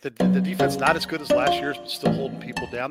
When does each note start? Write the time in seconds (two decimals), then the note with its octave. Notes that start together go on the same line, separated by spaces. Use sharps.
0.20 B1
0.60 C#3
0.87 A#5
1.30 D4
1.47 F4
2.06 A1
2.57 A5